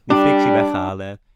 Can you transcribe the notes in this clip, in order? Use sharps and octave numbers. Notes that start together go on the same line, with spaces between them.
G3 D4